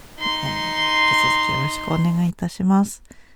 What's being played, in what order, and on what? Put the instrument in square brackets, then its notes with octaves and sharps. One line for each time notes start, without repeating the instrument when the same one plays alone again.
[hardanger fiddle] D#4 C6